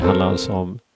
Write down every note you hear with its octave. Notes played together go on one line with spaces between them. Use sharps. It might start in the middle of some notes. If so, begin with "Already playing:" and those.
C4 A4 A#4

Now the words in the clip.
handlar alltså om